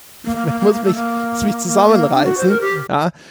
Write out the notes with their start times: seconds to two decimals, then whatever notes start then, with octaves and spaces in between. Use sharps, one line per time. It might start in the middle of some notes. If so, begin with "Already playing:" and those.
0.25 A#3
0.36 A#3
0.48 A#3
0.60 A#3
0.72 A#3
0.84 A3
0.95 A#3
1.66 A#3
1.90 A#3
2.14 D4
2.25 F#4
2.37 C5
2.49 A#4
2.61 G4